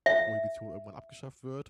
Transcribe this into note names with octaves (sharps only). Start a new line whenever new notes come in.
E5